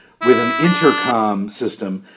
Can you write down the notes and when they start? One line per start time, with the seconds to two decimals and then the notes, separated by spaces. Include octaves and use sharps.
0.22 E4
0.64 D4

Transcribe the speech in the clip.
with an intercom system.